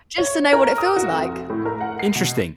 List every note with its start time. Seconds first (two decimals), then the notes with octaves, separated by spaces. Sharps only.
0.18 C#5
0.53 A#4
0.78 D#6
0.96 F#4
1.09 F1
1.50 A2
1.65 A#4
1.81 F#5
1.99 C7
2.16 B2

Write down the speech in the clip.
just to know what it feels like. Interesting.